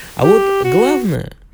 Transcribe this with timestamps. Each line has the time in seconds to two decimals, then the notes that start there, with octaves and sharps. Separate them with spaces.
0.23 G4
0.64 F#4